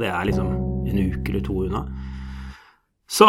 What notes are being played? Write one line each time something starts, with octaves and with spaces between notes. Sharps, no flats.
C2 F#3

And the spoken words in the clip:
det er liksom en uke eller to unna, så